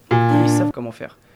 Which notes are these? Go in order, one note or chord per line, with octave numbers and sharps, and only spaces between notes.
A#2
D4